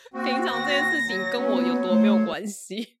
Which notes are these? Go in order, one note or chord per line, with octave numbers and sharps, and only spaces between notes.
A#3 C4 F#4
D#2 A#6
F#3
A#3 B3 C#4
A3 C5 C#5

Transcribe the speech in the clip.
平常这件事情跟我有多没有关系。